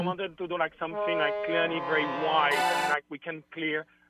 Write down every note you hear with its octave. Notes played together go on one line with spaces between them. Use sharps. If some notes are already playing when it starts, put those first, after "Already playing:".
G#3
C#3 E3 F3
G2 F3 G3 F#5 A5 B5